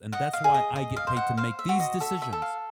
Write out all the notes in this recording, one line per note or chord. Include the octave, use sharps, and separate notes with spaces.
D#5 F#5
F5
G#4
D#5
D#5
F5
C5
F#5
C5 F5
E5
F#4
D#5
A4 E5
E5
A4
F5